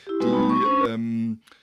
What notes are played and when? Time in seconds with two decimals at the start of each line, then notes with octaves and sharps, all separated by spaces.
0.07 E4 G4
0.20 G3 G#3 C4 D#4 F#4 B4
0.33 G3 A3 D#4 B5
0.49 C#6
0.64 C#4 D4 C5 C#6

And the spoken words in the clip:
die ähm,